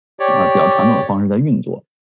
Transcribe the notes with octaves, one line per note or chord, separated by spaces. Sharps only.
G4 C#5 D5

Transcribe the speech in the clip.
啊，比较传统的方式在运作，